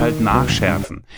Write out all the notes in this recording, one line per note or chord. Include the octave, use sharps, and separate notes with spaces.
D#3
C2 B2
D#1 A1
C#2 G2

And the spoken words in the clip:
halt nachschärfen.